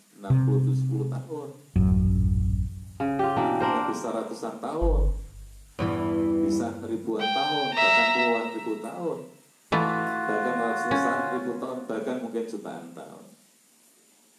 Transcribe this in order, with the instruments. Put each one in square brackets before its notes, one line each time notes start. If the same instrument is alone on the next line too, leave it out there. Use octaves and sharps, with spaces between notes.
[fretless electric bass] C3
D#1 A1 F#2
[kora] C#3
F4 G4
B2 E3 A#3 D4
D4 A#4 C5
[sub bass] G1
[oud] E2 G2 E3
[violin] G5
E5 A#5
[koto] E3 A3 [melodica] F4 F#4
[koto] C#4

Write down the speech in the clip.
60-10 tahun, bahkan bisa ratusan tahun, bisa ribuan tahun, bahkan puluhan ribu tahun, bahkan ratusan ribu tahun, bahkan mungkin jutaan tahun.